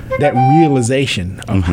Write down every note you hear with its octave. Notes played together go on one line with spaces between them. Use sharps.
C5
F#5
G5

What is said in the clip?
that realization of mm-hmm.